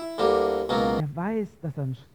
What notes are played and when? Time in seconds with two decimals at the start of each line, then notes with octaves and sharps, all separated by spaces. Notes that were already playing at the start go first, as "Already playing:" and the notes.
Already playing: E4
0.18 D2 D3 G3 A#3
0.69 C#2 B2 F#3 A#3